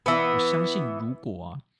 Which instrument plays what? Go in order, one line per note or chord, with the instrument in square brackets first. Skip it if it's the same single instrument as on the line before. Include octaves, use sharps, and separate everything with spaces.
[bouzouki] E3 B3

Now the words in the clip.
我相信如果啊，